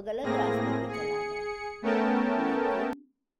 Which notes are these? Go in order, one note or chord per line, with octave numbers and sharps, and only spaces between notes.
A2 A#3 C4 G#4 A#6
G#4 C#7
A3 B3 C#4 A#4 G5 A5